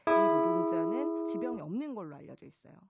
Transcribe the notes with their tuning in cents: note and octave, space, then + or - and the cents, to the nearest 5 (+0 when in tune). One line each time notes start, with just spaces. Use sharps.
E4 +0 G#4 +0 D#6 -40